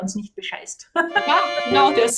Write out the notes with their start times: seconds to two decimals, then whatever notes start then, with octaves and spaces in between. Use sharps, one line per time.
1.12 F4 D5
1.71 G4